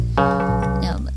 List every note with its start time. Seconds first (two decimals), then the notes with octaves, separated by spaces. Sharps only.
0.17 C#3 F#3
0.40 F#3
0.62 F#3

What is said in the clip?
Ya,